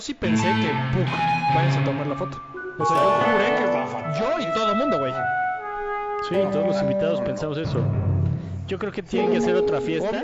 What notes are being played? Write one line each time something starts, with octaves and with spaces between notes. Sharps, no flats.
A2
A3 A5
C3
E2 G#5
G#5
C#3 C4
D6
F#4 F#6
A#4 G#5 C#6
A3 D4
B3 A4
E5
F#5
G#4
G3
G#2 C#3 E3 F#3
F#2 C3 E3
A#3 G#4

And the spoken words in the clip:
sí pensé que. ¡Puc! Váyanse a tomar la foto. O sea, yo juré No, que. fatal Yo y todo mundo, güey. No. Sí, No, todos los invitados pensamos no. eso. Yo creo que tienen no, que hacer otra fiesta.